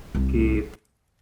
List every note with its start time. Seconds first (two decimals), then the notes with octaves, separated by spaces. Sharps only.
0.15 C2